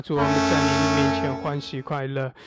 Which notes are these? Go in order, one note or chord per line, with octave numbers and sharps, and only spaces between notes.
F#2 A3 C#4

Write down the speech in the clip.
主，我们在你的面前欢喜快乐。